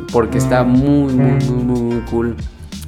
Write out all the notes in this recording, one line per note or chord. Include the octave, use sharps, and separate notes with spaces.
C3
C#3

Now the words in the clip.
Porque está muy, muy, muy, muy, muy cool.